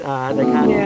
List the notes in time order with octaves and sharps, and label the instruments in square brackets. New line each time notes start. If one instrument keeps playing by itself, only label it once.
[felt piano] D#3 A3 C4
[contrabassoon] B2
D2